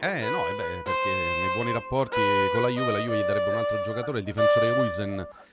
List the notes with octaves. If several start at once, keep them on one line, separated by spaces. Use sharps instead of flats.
B4
C5
B4
D#5
D5
D5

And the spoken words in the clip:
Eh no, eh beh, perché nei buoni rapporti con la Juve, la Juve gli darebbe un altro giocatore, il difensore Huisen.